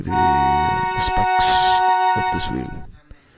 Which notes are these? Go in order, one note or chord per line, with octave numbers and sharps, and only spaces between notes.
F#4 F#5 A#5